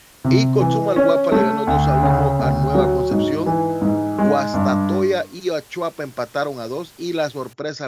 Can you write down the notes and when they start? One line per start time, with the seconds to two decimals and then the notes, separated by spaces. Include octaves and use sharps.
0.24 C3
0.60 E3
0.96 C#4
1.32 A3
1.67 D2
2.03 C#3
2.39 D2
2.75 F#3
3.11 G#2
3.46 E3
3.82 G#2
4.18 G#3
4.54 G2